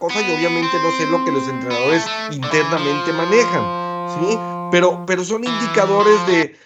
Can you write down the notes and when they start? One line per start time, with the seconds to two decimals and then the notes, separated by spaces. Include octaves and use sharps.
0.10 B3
0.63 C4
1.71 B3
1.89 A3
2.07 A3
2.44 D3
2.52 E3
2.77 F3
5.47 E3
6.00 F3
6.27 A3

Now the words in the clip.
cosa y obviamente no sé lo que los entrenadores internamente manejan, ¿sí? Pero, pero son indicadores de,